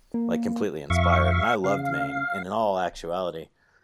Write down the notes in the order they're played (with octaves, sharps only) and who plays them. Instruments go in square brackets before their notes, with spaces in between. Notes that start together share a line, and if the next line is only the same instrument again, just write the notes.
[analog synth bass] A#3
[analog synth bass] F2 [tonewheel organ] E5 F5 C#6
[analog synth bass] C#3 [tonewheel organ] F5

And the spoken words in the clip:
like completely inspired. And i loved maine. And in all actuality